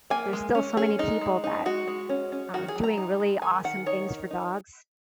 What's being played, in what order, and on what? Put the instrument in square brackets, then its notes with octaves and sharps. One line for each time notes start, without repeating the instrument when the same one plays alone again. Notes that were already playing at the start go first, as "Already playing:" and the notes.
[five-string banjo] A#3 G#5
G#3
C#4
C#4 G#4
G#3 D#4
G#3
D#4
G#3 F#4
G#3
C#4
C#4
D#3 F#4
G#4
F#3
A#5
D#4
G#3
D#3 G#5
D#3 F#5
D#4 C#5
D#3
D#4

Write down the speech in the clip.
There's still so many people that are doing really awesome things for dogs